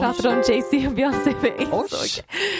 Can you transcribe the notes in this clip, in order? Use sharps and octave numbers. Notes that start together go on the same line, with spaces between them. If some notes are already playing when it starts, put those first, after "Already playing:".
F4
G4 G#4 C5 D5
D4 G4 B4
D4 D#4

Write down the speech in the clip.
pratade om Jay-Z och Beyoncé. Oj. insåg,